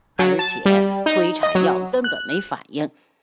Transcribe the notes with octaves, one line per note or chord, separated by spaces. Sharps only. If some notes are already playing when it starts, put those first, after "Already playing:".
F#3
A5
G3
D#4
D#5
F#3
F#6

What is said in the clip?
而且催产药根本没反应。”